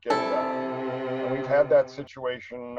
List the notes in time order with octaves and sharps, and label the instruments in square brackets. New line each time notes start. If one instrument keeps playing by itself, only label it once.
[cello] C3 [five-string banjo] E4 A4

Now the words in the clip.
get done. And we've had that situation